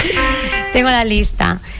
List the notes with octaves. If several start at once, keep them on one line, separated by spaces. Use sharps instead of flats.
C4
G4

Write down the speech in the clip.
tengo la lista